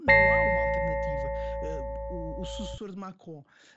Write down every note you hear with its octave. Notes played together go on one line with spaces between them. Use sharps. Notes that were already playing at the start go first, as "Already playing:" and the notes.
A1 C#5 A5 A#6 C7